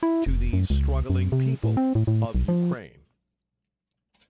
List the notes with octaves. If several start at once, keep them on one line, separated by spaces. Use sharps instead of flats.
E4
F1
F#2
C#2
F#2
C3
A2
C4
A2
A2
B1
F3